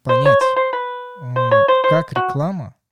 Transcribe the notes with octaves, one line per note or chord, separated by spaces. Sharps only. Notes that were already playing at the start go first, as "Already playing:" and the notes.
C5
C#5
C5
C5
B4
C5
C#5
C5
C5
F#4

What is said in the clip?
понять, э, как реклама